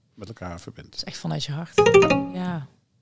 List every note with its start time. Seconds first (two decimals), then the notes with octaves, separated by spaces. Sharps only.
1.78 G#4
1.86 A#4
1.94 G4
2.02 D#4
2.10 C#4